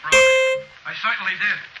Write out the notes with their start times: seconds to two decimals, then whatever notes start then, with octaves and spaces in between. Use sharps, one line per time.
0.12 C5